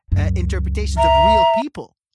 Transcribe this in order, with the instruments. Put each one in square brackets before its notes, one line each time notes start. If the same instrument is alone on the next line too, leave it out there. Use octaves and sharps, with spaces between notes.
[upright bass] C#2 F#2
[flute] E5 [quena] A#5